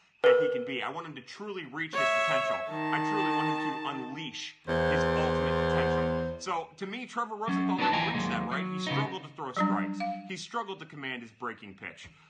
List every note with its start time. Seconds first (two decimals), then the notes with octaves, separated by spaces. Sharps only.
0.24 A#4 B4
1.94 C#5 E5
2.69 D#3 A5
4.68 E2 C5
7.48 F#3 C#4
7.78 B3 D4 D#4 A#4 B4 A5
7.92 D#2 E3 D#5 G5 G#5 A#5
8.14 D#2 F3 F#3 G#3 A#3
8.52 F#3
8.87 C#3 B3 D#4
9.57 F#3 G3 D4
10.00 F5